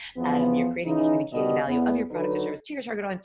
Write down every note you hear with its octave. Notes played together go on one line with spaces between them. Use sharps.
E2 F3 B3
C#3 E3 D#4
B2 D#3 G3 D#5
E2 B3
D3 F#3 D#4 B4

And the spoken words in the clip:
Um, you're creating and communicating value of your product or service to your target audience